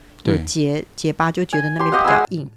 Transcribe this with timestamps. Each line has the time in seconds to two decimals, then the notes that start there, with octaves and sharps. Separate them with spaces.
1.53 G#5
1.79 G4 C6
1.92 G4 D#5 F5 F#5
2.04 G#3 G#5 B5 E6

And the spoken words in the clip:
有结结疤，就觉得那边比较硬。